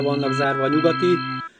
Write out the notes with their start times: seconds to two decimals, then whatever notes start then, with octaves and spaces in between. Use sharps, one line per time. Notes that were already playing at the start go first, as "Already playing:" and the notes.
Already playing: C3 C4
0.25 E4
0.73 C3 C4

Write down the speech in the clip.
vannak zárva a nyugati